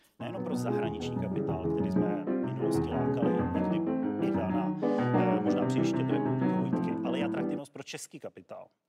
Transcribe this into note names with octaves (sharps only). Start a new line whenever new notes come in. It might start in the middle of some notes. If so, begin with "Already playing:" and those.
A#2
F#3 B3
B2
G#3 C#4 F4 G#4
E2
B2 G#3
F#2
C#3 E3 G3
E2
C#3 E3 G#3
F#2
D3 F3 G#3
D3
G3 C4 F4
C3
E3 G#3 C4 F4
E2
B2 G#3 C#4
C#3
F3 G#3 B3
F2
D3 F#3 A#3 D#4
E3
A3 C4
G#2
E3 G3
F#2
D#3 F#3
D#3
G#3 B3 D4
B2
F#3 A#3 D4 F#4
G#2
D#3 G3 B3 D4
C3
E3 G3
C3
D#3 G#3 C#4
C3
D#3 F#3 B3
C3
F3 A3 C4
A2
F#3 B3 E4
A2
E3 G3 B3 D4